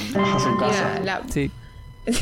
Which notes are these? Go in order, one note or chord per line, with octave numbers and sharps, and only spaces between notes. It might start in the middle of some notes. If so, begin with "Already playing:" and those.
G3 C6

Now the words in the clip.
A su casa. la- Sí.